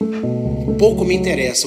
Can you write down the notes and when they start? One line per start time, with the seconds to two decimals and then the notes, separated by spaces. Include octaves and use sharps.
0.01 A3
0.23 B2
0.45 C#2
0.68 A3
0.91 F#3
1.13 F#3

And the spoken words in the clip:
pouco me interessa.